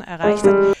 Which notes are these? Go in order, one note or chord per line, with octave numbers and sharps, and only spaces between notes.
G#3
G3